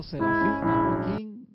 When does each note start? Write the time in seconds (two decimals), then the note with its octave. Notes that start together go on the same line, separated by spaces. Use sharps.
0.18 G#2 E4
0.41 C#4
0.62 A#1 E4
0.85 F#3